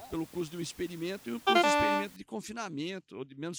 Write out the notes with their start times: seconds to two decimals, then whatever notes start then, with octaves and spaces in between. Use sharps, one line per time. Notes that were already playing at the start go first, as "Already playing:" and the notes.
1.47 G4
1.55 F4
1.64 D4